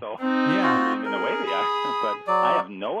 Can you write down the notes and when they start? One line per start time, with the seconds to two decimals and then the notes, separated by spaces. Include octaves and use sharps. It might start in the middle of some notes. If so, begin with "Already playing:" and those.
0.20 C4 D#4
0.63 F4 F#4
1.05 G#4 A#4
1.47 B5 D#6
2.27 F#3 D5